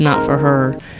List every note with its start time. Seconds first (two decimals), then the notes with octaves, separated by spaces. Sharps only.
0.05 C5
0.14 C3 D#3 G#3 A#4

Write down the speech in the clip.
not for her,